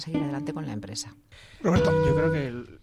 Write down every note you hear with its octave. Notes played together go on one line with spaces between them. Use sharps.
D4
F#2 D#3 B4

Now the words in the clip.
seguir adelante con la empresa. Roberto, yo creo que